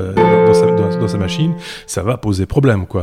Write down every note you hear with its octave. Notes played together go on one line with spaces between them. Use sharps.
F3 A4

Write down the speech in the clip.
dans, sa, dans, sa machine, ça va poser problème, quoi.